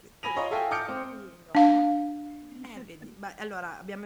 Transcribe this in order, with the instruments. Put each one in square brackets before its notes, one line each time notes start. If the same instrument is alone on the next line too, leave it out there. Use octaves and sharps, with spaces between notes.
[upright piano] G#5 B5 A#6 D#7 F7
F4 C#5 D#5 A#5
A4 E5 F5 G5 G#5
D6 D#6 F6 G6 C#7 D7
C4
[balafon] D4 F5